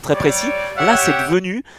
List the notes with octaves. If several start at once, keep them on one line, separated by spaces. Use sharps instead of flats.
G3 C#5 D5
G4 C#5 E5 F#5 G5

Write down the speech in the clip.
très précis. Là c'est devenu